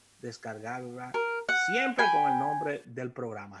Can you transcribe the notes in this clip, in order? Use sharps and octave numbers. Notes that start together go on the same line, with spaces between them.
A#4
F#5
G5 G#5 B5